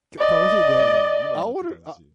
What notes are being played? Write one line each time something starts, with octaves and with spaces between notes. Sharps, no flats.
D5 D#5